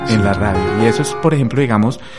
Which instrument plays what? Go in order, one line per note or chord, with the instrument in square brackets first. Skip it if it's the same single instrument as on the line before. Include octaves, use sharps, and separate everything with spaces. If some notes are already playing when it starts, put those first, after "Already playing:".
Already playing: [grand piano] C#2 C#3 F#3 F4
G#4
F#4
G#4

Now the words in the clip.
En la radio. Y eso es, por ejemplo, digamos,